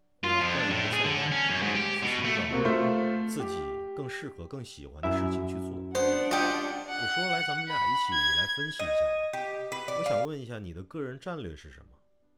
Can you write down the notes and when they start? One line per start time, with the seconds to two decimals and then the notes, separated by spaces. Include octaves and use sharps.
0.24 F4
0.41 F2
0.58 D4
0.71 A2
0.93 G#4
1.04 D3
1.32 C#4
1.49 F#2
1.63 G#2
1.75 G4
2.03 B2
2.25 A3
2.51 C3 A#3 C4 F#4
2.65 A3 F4 C5 E5
3.40 G4
5.03 F#2 E4 E5
5.95 B3 D4 C5 F#5
6.31 F4 G4 D#5
6.89 F#5
7.68 B5
8.13 G#6
8.79 D#5
9.33 G4
9.72 B4
9.88 D5
10.06 F5